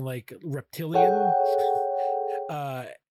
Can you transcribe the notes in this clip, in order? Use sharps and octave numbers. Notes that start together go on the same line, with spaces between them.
G#4 A4 C#5 F#5 G5